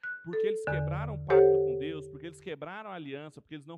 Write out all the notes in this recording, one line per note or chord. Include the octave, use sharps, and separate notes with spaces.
F#6
A4
E2 D3
G4 A4 C5 C#5 F#5